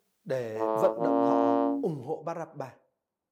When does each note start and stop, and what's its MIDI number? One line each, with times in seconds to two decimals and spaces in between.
0.57 0.89 45
0.99 1.73 46
0.99 1.80 61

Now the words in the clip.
để vận động họ ủng hộ Barabba.